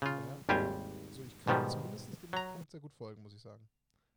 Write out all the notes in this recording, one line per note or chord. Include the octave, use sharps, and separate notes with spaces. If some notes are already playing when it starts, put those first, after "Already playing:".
C#3 F4
G#1 D#2 G3 G4 C5 G#5
G#2 B2 D#3 F3 G3
F#3 A#5